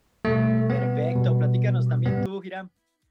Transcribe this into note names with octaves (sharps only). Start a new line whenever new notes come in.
B2 G3 A3
B3
B2 G3
A2 G3 B3